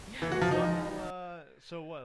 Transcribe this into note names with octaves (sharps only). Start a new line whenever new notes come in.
E3
F#4
F3
D#4